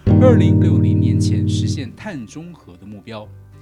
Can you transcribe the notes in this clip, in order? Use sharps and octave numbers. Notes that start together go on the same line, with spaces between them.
G2 A#2 D#3